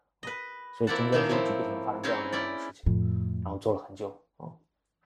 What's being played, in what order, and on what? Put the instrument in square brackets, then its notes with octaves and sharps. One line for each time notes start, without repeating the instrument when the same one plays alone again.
[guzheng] B4 D#5
A#3 C4 E4 D5 F#5 A5
A2 D#3 A3 A#3 C#4 D#4
F3 C4 E4 C#5
C4 C#4 D#4 E4 G#4 C#5
C#4 E4 D5
[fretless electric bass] F2 [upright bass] A2